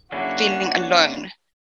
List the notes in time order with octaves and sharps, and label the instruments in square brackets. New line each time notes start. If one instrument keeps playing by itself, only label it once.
[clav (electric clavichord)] C#3 F#3 E4 [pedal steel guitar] A#3 C#4 D4 [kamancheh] F#4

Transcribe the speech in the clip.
feeling alone.